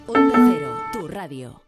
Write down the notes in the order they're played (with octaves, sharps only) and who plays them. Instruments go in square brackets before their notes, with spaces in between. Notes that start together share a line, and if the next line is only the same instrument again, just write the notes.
[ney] C#4 [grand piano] A4
[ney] B3 [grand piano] A4